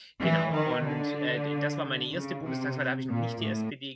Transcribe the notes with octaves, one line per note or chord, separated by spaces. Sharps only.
E3
D#3
D3
C#3
C3
A#2
A2